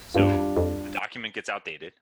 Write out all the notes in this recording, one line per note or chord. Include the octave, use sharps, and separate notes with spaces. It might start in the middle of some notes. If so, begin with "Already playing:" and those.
G2 G3 D4 F4
F2
F2